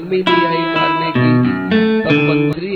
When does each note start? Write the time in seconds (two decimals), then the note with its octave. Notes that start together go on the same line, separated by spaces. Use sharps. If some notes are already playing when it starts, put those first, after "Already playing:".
0.27 E4
0.76 E4
1.15 B2
1.45 F#2
1.71 A3
2.10 D3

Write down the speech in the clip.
में नहीं आई मारने की, तब मंत्री